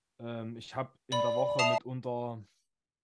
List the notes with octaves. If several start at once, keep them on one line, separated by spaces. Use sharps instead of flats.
D5 B5
E5 A5 D#6 C7 F7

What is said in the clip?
Ähm, ich habe in der Woche mitunter